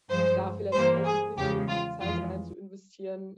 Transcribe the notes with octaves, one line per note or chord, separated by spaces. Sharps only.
G2 F3 G#3 C5
G2 E3 G3 A#3 C5
G#4
E2 C#3 F3 G#3 G4
F4
F2 E3 G#3 F4